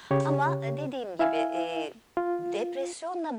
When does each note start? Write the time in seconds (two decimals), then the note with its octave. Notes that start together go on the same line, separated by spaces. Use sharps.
0.11 C#3 G4 C#5
1.19 E4 E5 F5 G#5
2.17 F4